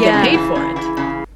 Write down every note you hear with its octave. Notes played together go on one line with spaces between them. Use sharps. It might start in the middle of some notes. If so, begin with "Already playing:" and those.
Already playing: E3
C#3
E3
C#3
E3
C#3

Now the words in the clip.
yeah. get paid for it.